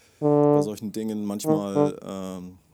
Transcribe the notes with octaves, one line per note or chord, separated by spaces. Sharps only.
D3
D#3
D3